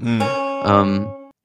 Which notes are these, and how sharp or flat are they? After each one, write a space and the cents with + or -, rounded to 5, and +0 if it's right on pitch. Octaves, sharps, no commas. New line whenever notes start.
C#4 -15